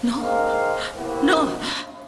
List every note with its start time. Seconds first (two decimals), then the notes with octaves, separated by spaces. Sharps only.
0.19 G#3 A#3 C4 D#4 F5
0.96 C3 A#3 B3 E4 F#4 G4